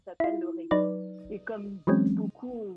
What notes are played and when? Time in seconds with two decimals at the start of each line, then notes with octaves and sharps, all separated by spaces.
0.20 E4 F4
0.71 F#3 D#4 B4 D5
1.87 E3 F#3 G#3 C4 C#4